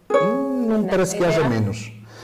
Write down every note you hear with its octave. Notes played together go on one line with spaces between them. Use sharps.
G#4 C#5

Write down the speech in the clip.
Hum, não me parece que haja menos.